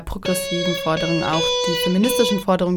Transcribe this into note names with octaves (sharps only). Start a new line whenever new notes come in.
C#5
C#5
B4
B4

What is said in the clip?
progressiven Forderungen, auch die feministischen Forderungen,